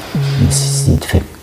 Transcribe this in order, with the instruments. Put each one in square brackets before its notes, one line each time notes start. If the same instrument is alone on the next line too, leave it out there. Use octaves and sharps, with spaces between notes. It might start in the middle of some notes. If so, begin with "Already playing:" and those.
[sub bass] C#3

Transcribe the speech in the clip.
mais il te fait